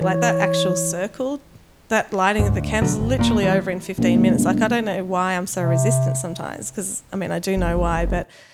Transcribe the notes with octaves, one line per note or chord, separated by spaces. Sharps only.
E3 C#5
D2 G#2
D2
B2 D3 F#3
G#1
D#1 A#2 A#3
E3 G3
A#1 B2 A#3
D#2 G#3
G1
C3
F#1
G#1
F#1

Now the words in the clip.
Like that actual circle, that lighting of the candles literally over in 15 minutes. Like I don't know why I'm so resistant sometimes because I mean, I do know why, but